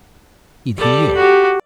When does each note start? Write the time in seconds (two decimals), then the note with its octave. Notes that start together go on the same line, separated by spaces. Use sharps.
0.78 G3 A4 D5
1.15 F#4 G4